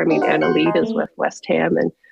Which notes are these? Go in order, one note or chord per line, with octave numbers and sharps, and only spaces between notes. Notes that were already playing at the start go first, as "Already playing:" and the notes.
D4 D#4 G4
F4 A#4 C5 F5 F#5
F#4 C6 F#6 G6 C#7
D#5 G#5 A#5 C6
A3 A#3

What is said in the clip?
I mean, Anna Leat is with West Ham, and